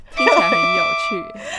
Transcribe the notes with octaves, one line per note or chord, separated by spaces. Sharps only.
E5 D6